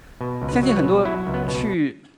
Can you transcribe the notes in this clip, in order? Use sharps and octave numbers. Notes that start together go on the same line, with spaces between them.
B2
C#2
B4
F#3
C#5
B4
B2
F#3 E4
C#2
B3
B2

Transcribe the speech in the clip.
相信很多去